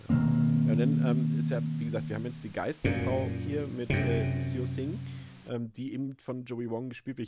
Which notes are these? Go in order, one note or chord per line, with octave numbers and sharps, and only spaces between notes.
B2 D#3 A#3 C4
F#2 A#2
F#2 C3